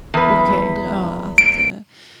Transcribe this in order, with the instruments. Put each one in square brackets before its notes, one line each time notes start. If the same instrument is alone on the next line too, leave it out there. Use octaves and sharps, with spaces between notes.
[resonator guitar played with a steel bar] E2 B4
[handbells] D7